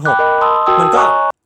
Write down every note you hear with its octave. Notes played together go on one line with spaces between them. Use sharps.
G5 B5 D6 F#6
A#4 D#5 B5
D#5 A5 C6 D#6 E6
F#4 A#4 G5 A5 D#6 E6
C#5 D#5 G#5 A#5 C#6 F#6